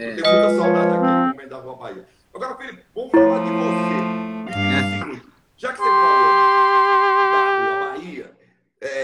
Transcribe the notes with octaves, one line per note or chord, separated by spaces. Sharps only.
G#3 F4 B4 D#5
F3 C#5
C4
F3 A3 E4 C#5
G2 F5
G4 C6